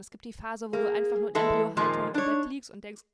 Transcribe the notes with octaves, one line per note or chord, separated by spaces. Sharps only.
A#3 G#4
E3 G#3 E4 A4
A#2 D#3 F3 G#3
D4 D#4 C#5